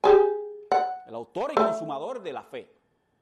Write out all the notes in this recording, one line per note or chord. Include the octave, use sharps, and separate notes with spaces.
G4 G#4 G#5
F#5
A3